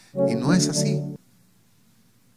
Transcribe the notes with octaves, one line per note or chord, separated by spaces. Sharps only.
C#3 F#3 A3 C#4
D3 F#3 A3 D4
D3 F#3 A3 D4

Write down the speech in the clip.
Y no es así.